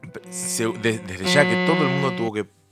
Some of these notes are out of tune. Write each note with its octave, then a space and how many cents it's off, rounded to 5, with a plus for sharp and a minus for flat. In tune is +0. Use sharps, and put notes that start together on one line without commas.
F#3 -40
F#3 -35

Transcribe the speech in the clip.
Desde ya que todo el mundo tuvo que